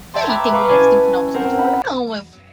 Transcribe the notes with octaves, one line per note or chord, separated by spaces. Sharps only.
C#5 E5 G5 A5 C6
E5 A#5 B5 D6 E6 F#6
B4 F5 B5 C#6 D6
C#4 E4 G#5 A5
C4 A#4 C5 F#5
B5